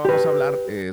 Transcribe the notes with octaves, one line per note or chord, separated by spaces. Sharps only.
G4 B4